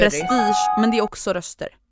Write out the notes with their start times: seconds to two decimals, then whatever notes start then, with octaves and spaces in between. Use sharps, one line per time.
0.20 F#5
0.29 D#6
0.38 G#5